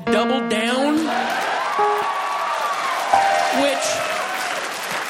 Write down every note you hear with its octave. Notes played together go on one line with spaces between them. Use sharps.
A#3
G#4
D#5 F5 G5